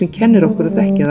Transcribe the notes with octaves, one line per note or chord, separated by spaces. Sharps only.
G3
G3
A3
A3
G3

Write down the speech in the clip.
sem kennir okkur að þekkja